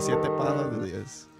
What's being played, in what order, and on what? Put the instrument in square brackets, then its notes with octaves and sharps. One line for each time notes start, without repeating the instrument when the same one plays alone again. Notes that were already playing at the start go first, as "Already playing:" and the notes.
Already playing: [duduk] D#3 [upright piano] G3
[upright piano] A4
D4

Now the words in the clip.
7 pajas de 10.